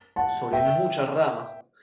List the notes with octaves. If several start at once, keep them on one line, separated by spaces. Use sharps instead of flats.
F#5 A5
E5 G5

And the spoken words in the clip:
sobre muchas ramas,